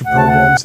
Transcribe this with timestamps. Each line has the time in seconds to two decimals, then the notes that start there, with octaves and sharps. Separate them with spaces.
0.05 D2 F#5
0.17 A5
0.28 F#5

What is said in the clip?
of programs